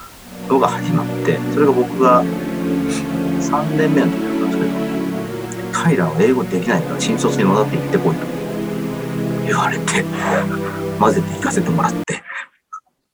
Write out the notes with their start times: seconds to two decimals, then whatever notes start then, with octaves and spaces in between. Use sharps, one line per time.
0.19 B2 F#3 A#3 D4
1.77 D#2 D3 F3 A3 C#4
3.35 D3 F#3 A3 C#4 E4
4.93 A#2 F#3 A#3
6.51 C#3 F3 G#3 B3 D4
8.09 C3 E3 G#3
9.67 G2 E3 G3
11.24 A2 F3 A#3 D4